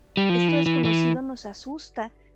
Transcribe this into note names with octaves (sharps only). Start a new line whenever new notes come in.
G3
F3
E3
E3
E3